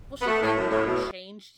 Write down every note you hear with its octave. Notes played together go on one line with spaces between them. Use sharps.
B3
A3
A2
F#2
A2
B2